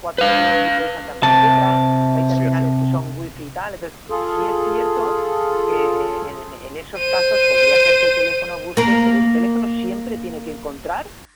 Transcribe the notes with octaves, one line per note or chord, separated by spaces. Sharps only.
B4 F5
C3 A5
F4 G#4 A4
C5 D#7
A#3 A#4